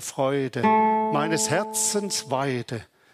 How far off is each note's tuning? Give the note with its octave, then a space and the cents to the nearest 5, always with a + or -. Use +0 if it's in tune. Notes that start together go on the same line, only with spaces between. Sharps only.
A3 -15